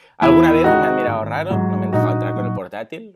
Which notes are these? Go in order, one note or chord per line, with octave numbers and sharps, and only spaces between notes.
E2 E4
D#3 G#3 D#4 F#4
G#1
G#2 F#3
A#1 D#4 F#4
A#2 F#3